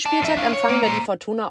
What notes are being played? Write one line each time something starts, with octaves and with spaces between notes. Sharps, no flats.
D5 A5
F2 E5
D4 F5
C#5
A#3
C5 A#5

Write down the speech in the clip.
Spieltag empfangen wir die Fortuna